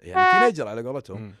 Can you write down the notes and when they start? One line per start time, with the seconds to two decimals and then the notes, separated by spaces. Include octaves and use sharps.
0.16 F#4